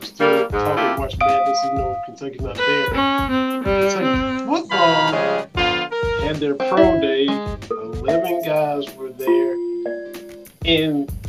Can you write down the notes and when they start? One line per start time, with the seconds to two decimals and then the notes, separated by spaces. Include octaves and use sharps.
0.21 G3 A#3
0.53 G#2
0.77 A3 A#3 E4 F4 G4
1.21 F5 D#6 D7
2.59 B4
2.94 C#4
3.31 C4
3.64 G3
4.03 C4
4.70 B2 E3 F3 F5 B5
5.12 C#3 F3 G3 G#3 G#4 F5
5.57 D3 F3 B3 F4
5.91 A#4
6.60 C4
6.77 E4
7.28 G#3
7.71 A4
8.08 E5
9.27 F4
9.86 D5